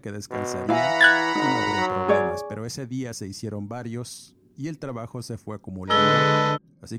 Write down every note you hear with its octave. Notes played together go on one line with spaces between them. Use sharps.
B2
E3 E4 F5 F#5 G#5 A#5 B5
F#6 G#6 A6
G#1 D#4
F#3
G#4 C#5 D5
D3 G#3 A4 B4 D#5 E6 G7